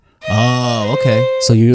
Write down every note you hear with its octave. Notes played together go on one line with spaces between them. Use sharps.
D#5
C5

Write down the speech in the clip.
Oh, okay. So you